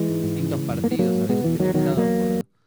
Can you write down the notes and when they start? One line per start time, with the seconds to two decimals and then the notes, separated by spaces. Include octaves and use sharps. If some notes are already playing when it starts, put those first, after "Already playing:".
Already playing: E3 G#3
0.09 G#2
0.23 G#2
0.39 C#3
0.54 C#3
0.69 F#2
0.84 G#2 A#3
0.91 B3
0.99 G#2 F#3 A#3
1.15 G#2
1.29 B2 G#3 B3
1.44 E2 E3
1.60 E2 D#3 F#3
1.74 B2 D#3 F#3
1.89 E2
1.97 F#3 A#3
2.05 E2